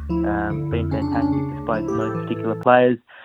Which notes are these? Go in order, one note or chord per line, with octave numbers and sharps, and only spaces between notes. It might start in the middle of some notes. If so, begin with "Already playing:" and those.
Already playing: D2
F3 E4
G2
D3
F2
C#3 C#4
D4
D2 C#4
D4
C#3
D2
F3 E4
G4
A2
A4
E3
A2